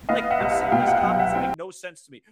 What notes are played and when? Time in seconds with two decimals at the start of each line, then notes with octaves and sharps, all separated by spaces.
0.09 B3 D#5 F5
0.31 E5 F#5
0.41 C2
0.51 D#5 F5
0.72 B2 F5 G5
0.87 E5 F#5
1.03 F#3
1.19 E5 F#5
1.35 C4 F5 G5